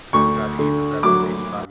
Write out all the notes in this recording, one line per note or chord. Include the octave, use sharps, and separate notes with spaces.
D2 C#6
D3
F#3 D6